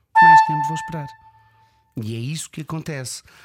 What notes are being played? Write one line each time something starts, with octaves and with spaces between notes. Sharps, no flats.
A5